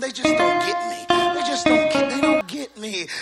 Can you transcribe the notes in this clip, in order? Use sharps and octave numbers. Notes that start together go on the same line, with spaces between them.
D#4
F4
F4
D#4
C#4
D#4